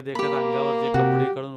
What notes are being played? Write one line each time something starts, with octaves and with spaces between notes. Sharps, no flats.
A#3 G4 B5
C3 F#4 G4